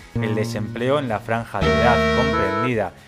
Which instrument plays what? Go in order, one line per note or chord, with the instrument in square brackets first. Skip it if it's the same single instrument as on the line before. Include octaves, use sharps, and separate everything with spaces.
[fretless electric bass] A#2
[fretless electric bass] D#2 [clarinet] A3 [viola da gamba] A#4 [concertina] E5
[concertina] E4 A4 B4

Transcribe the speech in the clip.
El desempleo en la franja de edad comprendida